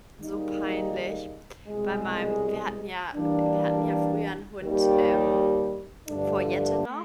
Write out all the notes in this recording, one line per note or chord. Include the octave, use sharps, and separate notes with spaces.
D#3 G3 A#3 D#4 G#4
C2 B2 G#3
E3 G3 A#3 D4
D#2 D#3 G3
G2 D3 F3 A3 D4